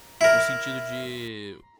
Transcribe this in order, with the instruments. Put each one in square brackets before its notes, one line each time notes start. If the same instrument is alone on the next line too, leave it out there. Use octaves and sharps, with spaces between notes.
[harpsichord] E4 A#4